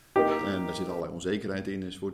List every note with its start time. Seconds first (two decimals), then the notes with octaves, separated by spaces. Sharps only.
0.16 A#3 D#4 G4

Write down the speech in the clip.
En daar zit allerlei onzekerheid in enzovoort.